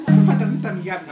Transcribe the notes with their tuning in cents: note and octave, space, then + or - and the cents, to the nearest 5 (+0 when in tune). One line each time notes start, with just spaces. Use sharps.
D#3 +0 G3 +0 D4 +0